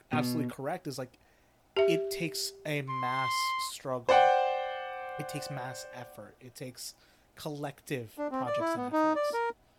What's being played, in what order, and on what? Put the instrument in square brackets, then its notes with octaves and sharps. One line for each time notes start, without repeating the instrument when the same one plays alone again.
[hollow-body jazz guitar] B2
[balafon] G4 E5
[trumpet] C6
[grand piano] C5 D5 F#5 G5
[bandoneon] D4
C4
D5
E4
B3
D#4
D5
A#4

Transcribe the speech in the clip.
absolutely correct. Is like it takes a mass struggle, it takes mass effort, it takes collective projects and efforts